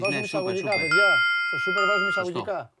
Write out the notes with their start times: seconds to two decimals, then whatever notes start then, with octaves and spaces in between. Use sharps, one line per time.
0.05 D#7
0.72 C7
0.91 F6
1.78 D#6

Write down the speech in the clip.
Βάζουμε ναι, εισαγωγικά, σούπερ, παιδιά. Στο σούπερ βάζουμε εισαγωγικά.